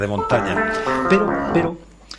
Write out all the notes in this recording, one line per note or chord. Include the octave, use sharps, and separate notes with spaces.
A4
G2
A3
C3
F3
C#2
G1